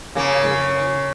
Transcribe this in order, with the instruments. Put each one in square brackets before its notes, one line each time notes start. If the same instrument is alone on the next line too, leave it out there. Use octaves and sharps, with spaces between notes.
[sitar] C#3 A#3